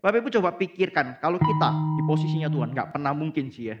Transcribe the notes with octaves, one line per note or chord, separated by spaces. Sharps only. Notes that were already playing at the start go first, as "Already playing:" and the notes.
D#3 B5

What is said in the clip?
Bapak Ibu coba pikirkan, kalau kita di posisinya Tuhan, nggak pernah mungkin sih ya.